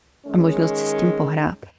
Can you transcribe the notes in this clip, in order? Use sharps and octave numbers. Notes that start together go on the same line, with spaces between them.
D#3 G#3 C#4